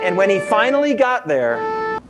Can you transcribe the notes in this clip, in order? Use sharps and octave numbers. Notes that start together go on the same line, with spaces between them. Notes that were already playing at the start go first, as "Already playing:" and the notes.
Already playing: A4
D5
A4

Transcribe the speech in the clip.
And when he finally got there,